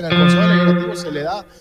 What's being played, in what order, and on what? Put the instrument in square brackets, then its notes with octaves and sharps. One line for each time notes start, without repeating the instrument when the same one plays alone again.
[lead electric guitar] F3